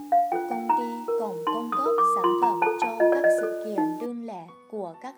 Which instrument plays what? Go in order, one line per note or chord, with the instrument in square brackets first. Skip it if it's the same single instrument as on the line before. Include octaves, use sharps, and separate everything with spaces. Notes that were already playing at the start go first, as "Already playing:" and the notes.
Already playing: [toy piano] D4
F5
F4 A4 C5 G5
G5
D#4 A#5
A#4
D#4 C6
D#6
A#4
D6
F4 C6
A#5
A4 C5 A5
A5
F4 D#5
D5
D#5
A4 C5
D#4